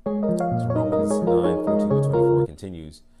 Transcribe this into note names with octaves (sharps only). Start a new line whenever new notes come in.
G#3 G#4 C#5
A#4 D#5
F3
C#5 F5
A#2
C#5
D#4 A#4 D#5
A#4 D#5
G#3
G#4 C#5
F3
F4 A#4
D#4 G#4 C#5
G#3 A#4 D#5
C#3 G#4 C#5
C#3 F4 A#4